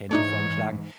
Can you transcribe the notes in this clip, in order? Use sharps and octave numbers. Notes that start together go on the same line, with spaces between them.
G#2 E3 A3 D4 D#4 C#5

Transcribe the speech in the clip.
Händel vorgeschlagen.